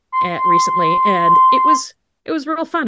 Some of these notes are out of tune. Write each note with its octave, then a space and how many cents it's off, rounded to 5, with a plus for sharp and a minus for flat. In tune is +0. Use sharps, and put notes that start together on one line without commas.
C6 -10